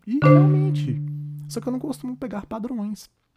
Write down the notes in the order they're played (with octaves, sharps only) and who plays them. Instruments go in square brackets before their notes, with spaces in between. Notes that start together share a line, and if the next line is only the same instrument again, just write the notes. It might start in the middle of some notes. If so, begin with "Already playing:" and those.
[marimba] D3 D4 C5